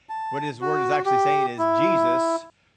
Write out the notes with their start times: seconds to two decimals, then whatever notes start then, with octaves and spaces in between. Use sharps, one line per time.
0.09 A5
0.61 F#4
1.05 G4
1.59 E4